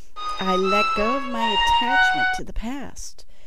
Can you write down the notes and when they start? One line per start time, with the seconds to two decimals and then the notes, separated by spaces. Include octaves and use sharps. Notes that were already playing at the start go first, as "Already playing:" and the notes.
0.17 D#6
0.65 E6
0.98 C#5
1.38 A#5
1.88 F#5